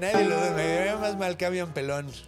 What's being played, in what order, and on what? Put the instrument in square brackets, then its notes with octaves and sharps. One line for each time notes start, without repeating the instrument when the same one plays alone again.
[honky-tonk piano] G3 E4 [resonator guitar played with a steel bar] G#4 [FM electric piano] G5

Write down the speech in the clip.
Nadie lo duda. Me veía más Malkavian pelón.